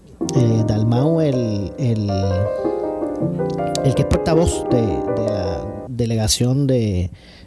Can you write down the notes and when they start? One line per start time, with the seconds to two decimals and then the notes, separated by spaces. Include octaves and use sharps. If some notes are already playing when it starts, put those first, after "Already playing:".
0.21 F2 F4
0.25 D#3 G4
0.36 D4 F4
0.58 D#4
0.96 B4 D5
1.24 D5
1.33 C5 D#5
2.09 D5 F5
2.22 B4
2.31 C5
2.38 D5
2.45 C5 D#5
2.58 G4
2.64 F4 G#4
2.83 D#4 G4
3.01 D4 F4
3.20 F2 D3 F3 D4
3.39 G4 B4
3.58 D5 F5
3.77 C5 D#5
3.91 C5
3.95 B4 D5
4.14 G#4 C5
4.32 F4 G#4
4.51 D#4 G4
4.65 G4
4.70 D4 F4
4.89 D#4 G4
5.07 B4 D5
5.18 D5
5.27 C5 D#5
5.45 B4 D5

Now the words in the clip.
eh, Dalmau, el, el, el que es portavoz de, de la delegación de,